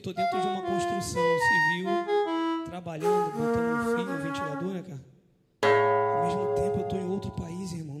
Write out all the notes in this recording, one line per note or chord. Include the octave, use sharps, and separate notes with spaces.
F5
F#4
F4
B4
A#5
F4
G#4
E4
G#4
A#3
C#4
A2 G#4 C#5 F5